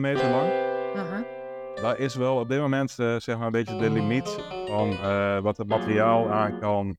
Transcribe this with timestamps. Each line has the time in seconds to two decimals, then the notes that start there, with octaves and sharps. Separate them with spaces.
0.15 C3 B3 G4 B4 C5
1.77 D5
3.68 F#3
3.79 D3
3.97 F3
4.26 G#3
4.39 D4
4.51 F#3
4.67 A#5
4.79 A#2
4.92 B4
5.04 D4
5.71 F#3 A#3 B3 F4 G#4